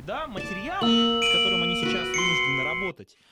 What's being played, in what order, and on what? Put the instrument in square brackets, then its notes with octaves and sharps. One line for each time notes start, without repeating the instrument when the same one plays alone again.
[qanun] D5 A5
[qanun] A#3 [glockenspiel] E6 F#7
[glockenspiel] D7 D#7 F#7
[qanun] F#4 B4
[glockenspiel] C6 C7 C#7